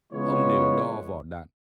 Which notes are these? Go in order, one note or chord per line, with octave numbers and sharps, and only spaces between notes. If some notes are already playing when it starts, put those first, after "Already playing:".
C#3 E3 G#3 B3 F4 C#5